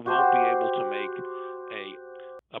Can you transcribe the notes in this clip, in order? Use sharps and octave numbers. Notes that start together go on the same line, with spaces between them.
F#4 G4 C5